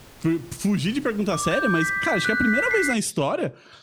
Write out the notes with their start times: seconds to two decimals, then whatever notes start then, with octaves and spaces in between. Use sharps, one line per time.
1.33 D6
1.51 G6
1.82 B6
2.25 F#6
2.48 B6
2.71 C7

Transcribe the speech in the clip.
fu- fugir de pergunta séria, mas, cara, acho que é a primeira vez na história